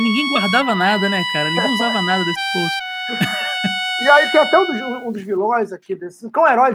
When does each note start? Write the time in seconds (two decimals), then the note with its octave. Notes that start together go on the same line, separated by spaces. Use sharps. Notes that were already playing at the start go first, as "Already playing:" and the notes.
Already playing: C#6
0.62 B5
2.37 G5
2.81 F#5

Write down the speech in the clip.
ninguém guardava nada, né, cara? Ninguém usava nada desse bolso. E aí tem até um dos, um dos vilões aqui, desse, que é um herói